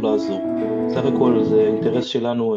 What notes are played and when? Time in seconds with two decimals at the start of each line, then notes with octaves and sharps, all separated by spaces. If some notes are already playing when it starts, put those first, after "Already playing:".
Already playing: C#4
0.10 E4
0.28 E4
0.45 B2
0.61 A3
0.79 B3
0.95 E3
1.13 A3
1.30 C#4
1.47 E3
1.63 A3
1.81 E3